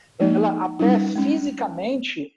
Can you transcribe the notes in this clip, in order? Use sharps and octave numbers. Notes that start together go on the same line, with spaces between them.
F3 G#3 A#3 D#4
G3 C#4 D#4 E4
G#3 C#4